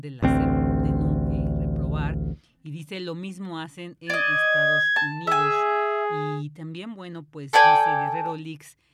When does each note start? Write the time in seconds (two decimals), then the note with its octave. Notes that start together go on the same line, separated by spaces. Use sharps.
0.22 A1 D2 C4
4.10 D5 D#5 G#6
4.96 A5
5.27 G#4 E5 G#5
7.53 A4 D5 G5 G#5